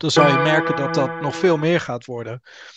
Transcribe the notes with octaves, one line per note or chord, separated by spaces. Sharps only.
E3 D6 D7